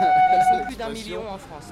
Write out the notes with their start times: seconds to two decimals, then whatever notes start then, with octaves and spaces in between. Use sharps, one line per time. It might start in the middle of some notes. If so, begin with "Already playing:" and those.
Already playing: F#5